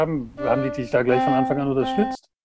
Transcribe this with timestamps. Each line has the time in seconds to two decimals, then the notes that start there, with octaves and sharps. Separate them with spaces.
0.39 D4
1.10 C4
1.81 C4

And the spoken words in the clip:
haben, haben die dich da gleich von Anfang an unterstützt?